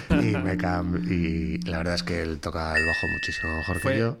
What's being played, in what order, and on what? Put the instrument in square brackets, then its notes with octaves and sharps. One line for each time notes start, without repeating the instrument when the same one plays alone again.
[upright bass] F3 D4
[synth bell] A6 A#6 E7